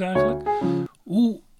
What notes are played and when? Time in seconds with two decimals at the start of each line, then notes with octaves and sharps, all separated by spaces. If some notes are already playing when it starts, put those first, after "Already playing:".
0.15 D2 C#5
0.46 G#4
0.61 C#3 F3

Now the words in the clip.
eigenlijk. Hoe,